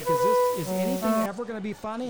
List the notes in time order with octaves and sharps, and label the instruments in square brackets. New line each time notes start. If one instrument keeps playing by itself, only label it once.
[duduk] B4
B4
F#3
A3